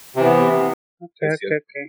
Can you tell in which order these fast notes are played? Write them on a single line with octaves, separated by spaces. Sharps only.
C3 E3 B3